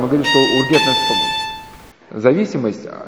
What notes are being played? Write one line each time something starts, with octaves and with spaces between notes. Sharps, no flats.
A#5
A5